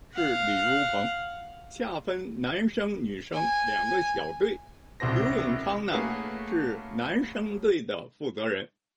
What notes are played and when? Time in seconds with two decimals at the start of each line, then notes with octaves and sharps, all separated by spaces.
0.14 F5 F#5
3.34 G#5
5.00 D#1 C2 B2 C5 A#6
5.92 A3 A#3 C#4 F#4 G#4 B4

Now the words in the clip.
是李如鹏，下分男生女生两个小队。刘永康呢？是男生队的负责人，